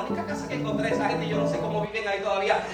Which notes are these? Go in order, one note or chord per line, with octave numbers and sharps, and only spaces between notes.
G2 A4
A1
D3
A1
A1 B4
E3
A1 D5
E3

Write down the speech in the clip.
única casa que encontré, esa gente, yo no sé cómo viven ahí todavía.